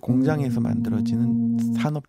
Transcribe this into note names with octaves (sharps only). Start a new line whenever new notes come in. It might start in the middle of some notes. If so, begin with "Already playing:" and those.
C3 C4
B2 B3
A#2 A#3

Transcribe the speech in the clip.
공장에서 만들어지는 산업